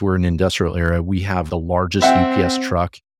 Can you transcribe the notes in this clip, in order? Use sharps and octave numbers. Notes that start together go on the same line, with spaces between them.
C4 E5 F#5 G5